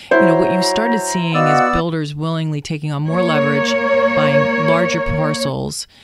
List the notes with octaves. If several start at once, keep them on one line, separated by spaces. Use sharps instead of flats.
F#3 E4 C5 A#5
B3 F#4 D5 D#5 F5 E6
A#3 C#5